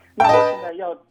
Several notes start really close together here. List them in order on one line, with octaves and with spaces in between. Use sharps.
G5 A5 D#5 B4